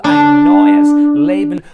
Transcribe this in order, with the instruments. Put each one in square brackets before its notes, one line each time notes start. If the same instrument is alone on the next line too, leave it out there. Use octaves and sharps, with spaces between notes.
[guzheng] D4